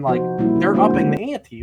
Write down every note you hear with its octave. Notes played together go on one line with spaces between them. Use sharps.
C3 F3 B3 D#4 F#4 C5
A#2 G3 A#3 C#4 E4
D3 D4
G#3 A#3 D4 F#4 C5
D3 G#3 A3 C#4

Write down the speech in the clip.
Like they're upping the ante.